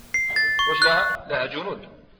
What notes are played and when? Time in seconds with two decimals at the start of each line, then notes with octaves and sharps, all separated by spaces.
0.14 C7
0.36 A6
0.59 C#6
0.82 F#6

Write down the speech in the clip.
وش لها؟ لها جنود.